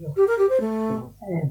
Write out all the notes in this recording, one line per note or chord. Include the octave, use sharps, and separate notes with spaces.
G4
A#4
G4
C5
A3